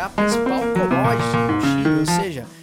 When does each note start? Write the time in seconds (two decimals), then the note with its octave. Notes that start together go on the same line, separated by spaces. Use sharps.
0.18 G#3
0.31 A#3
0.46 C4
0.61 A#3
0.76 F#3
0.91 C3
1.04 A#2
1.19 A#2
1.34 A#2
1.49 G#2
1.63 C#3
1.85 D#3
2.08 F3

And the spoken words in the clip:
a principal commodity do Chile, ou seja,